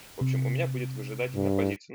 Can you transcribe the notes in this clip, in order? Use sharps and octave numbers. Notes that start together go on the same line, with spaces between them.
C3
G2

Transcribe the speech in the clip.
В общем, у меня будет выжидательная позиция.